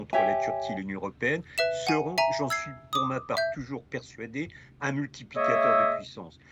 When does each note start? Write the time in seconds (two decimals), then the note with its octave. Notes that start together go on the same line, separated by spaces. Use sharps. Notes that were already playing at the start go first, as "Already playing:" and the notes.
0.13 G4 C#5 E5 G#5
1.58 B4 E5 E7
1.87 F#5 G#5
2.18 E5 G#5 A#5
2.50 E6 G#6 C7
2.93 D6 D#6
3.37 E5 G6
5.36 G#3 A#3 C#5 D#5 E5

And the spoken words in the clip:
entre la Turquie et l'Union européenne, seront, j'en suis pour ma part toujours persuadé, un multiplicateur de puissance.